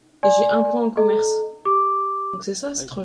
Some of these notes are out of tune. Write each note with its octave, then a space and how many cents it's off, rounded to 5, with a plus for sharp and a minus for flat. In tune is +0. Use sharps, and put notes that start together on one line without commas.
D5 +0 G#5 +0 C6 +30
A4 -20 D#5 -5 A#5 -30
G4 +0 D6 +0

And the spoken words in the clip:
Et j'ai un point en commerce. Donc c'est ça, c'est Ouais.